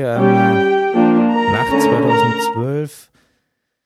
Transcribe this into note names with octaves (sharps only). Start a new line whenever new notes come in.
G3 C#4 G4 G5
F3 A#3 D4
A#4 A#5
D3 A3 C#4
A#4 A#5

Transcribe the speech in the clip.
ähm, äh, nach 2012